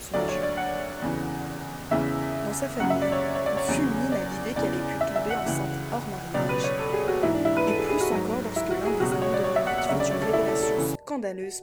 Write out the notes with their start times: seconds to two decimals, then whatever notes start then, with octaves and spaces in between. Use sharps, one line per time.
0.14 D2 D3 F#3 D5
0.29 C#5
0.43 D5
0.57 F#5
1.02 E2 C#3 E3
1.91 E2 C#3 E3 E5
2.79 F#2 C#3 F#3 F#5
2.90 E5
3.02 D5
3.12 C#5
3.35 C#5
3.46 D5
3.57 C#5
3.68 E2 C#3 F#3
4.12 D5
4.56 E2 C#3 E3 D5
5.01 E5
5.16 E5
5.30 F#5
5.46 C#2 C#3 E3
6.34 C#2 B2 F#3 D5
6.49 B4
6.64 C#5
6.79 A4
6.93 G#4
7.08 F#4
7.23 G#2 E3 E4
7.34 D4
7.45 E4
7.57 B4
7.67 A4
7.78 G#4
7.89 G#4
8.01 F#4
8.12 G#2 F#3
8.56 E4
8.71 F#4
8.85 G#4
9.00 C#2 B2 F#3 F#4
9.12 F#4
9.22 C#5
9.34 D5
9.44 C#5
9.56 E5
9.67 F#5
9.78 F#5
9.89 D2 C#3 F#3 E5
10.00 D5
10.11 C#5
10.22 A4
10.33 E4
10.48 A4
10.63 A4
10.78 C#3 E3